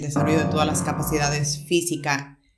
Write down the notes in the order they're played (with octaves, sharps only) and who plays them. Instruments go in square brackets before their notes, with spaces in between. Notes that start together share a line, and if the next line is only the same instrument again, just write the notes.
[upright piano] G#1 [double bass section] F#2 C3 F3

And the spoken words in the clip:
desarrollo de todas las capacidades físicas,